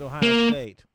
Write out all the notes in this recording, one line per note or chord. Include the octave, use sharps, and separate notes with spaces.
A#3